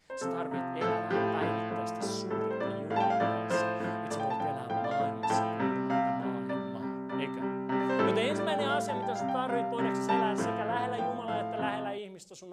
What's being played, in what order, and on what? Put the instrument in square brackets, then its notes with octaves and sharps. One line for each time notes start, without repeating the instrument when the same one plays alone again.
[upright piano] C5
C3 F3 A4
C3 F3
A2 F3 A4
A2 F3 G4
A2 F3
A2 F3
A2 G3
A2 G3 A4
A4
C5
A2 G3 D5
A2 F5
G3 A5
G5
F5
A2 F3 D5
A2 F3 C5
A2 F3
A2 F3 D5
G5
A5
A2 F3 G5
A2 F3 G5
F5
D5
F5
A2 F3
A5
A2 F3 G5
C3 G3
C3 G3 F5
C3 G3
C3 G3 D5
C3 G3
C3 G3 D5
C3 G3
C3 G3
D5
C5
A2 G3 A4
A2 G3
D5
G5
A2 G3
F5
A2 G3 A5
G5
C3 G3 F5
G5
C3 G3 F5
C3 G3
C3 G3 A5
A2 F3
A2 F3
A2 F3 G5
A2 F3 F5
C3 F3